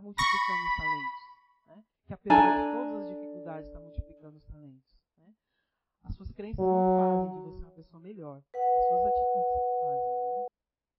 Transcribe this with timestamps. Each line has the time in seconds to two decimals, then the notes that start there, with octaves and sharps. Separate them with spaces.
0.18 B5 C#6 A#6
2.30 D4 A4 G#5 A#5
6.59 F#3
8.54 B4 F#5